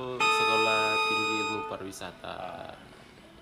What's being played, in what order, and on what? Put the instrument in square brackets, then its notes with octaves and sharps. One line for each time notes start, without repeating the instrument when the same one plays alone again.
[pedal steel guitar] A4 [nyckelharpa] D#6